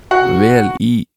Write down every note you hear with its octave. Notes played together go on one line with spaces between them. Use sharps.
F#4 F#5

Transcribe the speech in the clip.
vel í